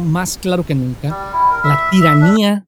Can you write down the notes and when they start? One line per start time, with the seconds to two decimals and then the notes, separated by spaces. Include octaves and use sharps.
1.09 G3
1.33 E4
1.51 A#4
1.64 E5
2.01 E5
2.21 D4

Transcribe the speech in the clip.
más claro que nunca la tiranía